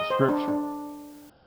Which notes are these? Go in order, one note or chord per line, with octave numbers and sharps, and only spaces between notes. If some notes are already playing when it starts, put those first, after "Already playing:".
Already playing: D#5
C5
D4
D4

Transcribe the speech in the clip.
the scripture,